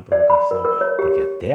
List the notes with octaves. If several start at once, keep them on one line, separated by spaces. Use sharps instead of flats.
D5
B5
A#4
A#4
C#5
G4